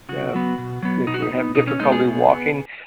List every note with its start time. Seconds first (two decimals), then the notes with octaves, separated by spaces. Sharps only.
0.09 C#3 F#4
0.34 F#3 B3
0.58 B2
0.82 F#3 B3
1.07 B2 D#4
1.14 F#4
1.22 D#4
1.31 B3
1.55 B2 D#4
1.67 C#4
1.80 G#3 B3 D#4
1.92 G#4
2.05 B2
2.29 B3